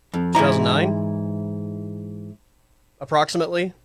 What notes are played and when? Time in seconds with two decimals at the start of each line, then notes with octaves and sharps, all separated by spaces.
0.14 F2
0.35 G#2 E3 E4 A#5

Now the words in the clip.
2009 approximately.